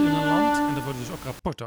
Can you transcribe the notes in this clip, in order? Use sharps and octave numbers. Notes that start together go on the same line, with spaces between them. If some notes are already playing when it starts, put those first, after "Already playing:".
Already playing: D4